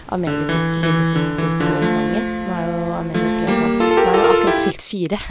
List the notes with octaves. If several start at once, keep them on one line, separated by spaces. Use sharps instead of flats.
D3
E3
E3
D3
E3
D3 F3
F3 A3
F3 A3
G3 A#3
F4 A4
A4
G4 A#4
F4 A4
A#4
F4 A4
E4 G4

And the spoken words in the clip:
Amelie fikk lillesøster på fanget. Nå er jo Amelie tre og et halvt Nei, hun har akkurat fylt fire.